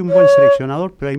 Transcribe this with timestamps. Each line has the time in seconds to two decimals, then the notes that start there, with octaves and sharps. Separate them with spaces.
0.09 C#5